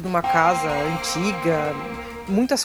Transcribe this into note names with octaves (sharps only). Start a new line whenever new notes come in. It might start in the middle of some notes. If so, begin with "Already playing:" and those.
A#3 C4 G5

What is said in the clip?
de uma casa antiga, muitas